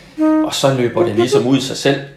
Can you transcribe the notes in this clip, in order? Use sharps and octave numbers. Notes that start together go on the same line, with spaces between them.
D#4
F4
F4
G#4